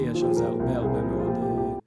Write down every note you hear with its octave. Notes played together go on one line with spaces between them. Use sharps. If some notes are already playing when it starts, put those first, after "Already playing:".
Already playing: D#2
F3 F4
G4
G#4
A#2 A#4
C2
C2 G#4
A#4
F3 G#4
F4
A#2 G4
G4
C2
G4